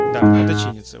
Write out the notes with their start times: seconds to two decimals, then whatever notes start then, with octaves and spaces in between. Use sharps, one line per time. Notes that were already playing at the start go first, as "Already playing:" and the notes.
Already playing: G#4
0.22 G#2